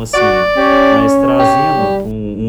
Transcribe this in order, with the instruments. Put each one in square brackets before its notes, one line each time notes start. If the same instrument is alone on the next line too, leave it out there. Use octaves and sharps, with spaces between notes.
[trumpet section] F#4 [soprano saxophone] D5
[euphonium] C#4 [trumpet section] G4 C#5
[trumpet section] C#5
[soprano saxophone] G4
[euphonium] G3